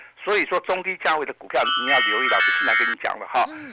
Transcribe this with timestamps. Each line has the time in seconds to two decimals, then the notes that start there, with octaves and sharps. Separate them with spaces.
1.64 D6 E6 F#6 F#7 G7
1.88 A#6 C7 C#7 E7
2.25 E6 F6 G6
2.40 F#6 G#6 A6 C#7 E7
2.71 A#6 C7 C#7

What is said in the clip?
所以说中低价位的股票你要留意，老师现在跟你讲了哈，